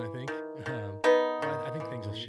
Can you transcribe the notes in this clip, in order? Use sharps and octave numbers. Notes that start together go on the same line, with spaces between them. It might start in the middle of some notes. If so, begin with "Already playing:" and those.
Already playing: E3
D#3
D#3
D#3 B3 D#4
D#3
E3